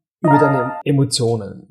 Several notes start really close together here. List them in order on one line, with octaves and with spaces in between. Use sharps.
D#5 A#5 F5 A5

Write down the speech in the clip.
über deine Emotionen.